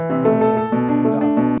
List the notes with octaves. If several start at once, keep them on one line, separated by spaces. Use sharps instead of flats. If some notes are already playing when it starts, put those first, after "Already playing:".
Already playing: E3
C3
A3
A4
A4
B2
D4
A3
D4
B2